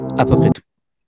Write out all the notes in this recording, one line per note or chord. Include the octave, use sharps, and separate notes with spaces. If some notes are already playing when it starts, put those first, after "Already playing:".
Already playing: C2 C3
C3 E3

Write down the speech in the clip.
à peu près tout.